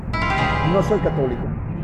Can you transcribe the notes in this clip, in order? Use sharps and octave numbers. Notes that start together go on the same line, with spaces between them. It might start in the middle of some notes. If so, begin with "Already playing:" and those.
E4
F4
G4
C#3 E3 G3 F4 G#4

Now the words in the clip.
No soy católico,